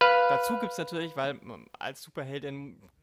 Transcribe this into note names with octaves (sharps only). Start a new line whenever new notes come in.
B4 F5